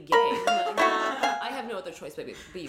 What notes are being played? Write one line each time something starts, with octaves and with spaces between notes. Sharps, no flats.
A#4 B5
F5
A3 E4 F#4
F5 G#5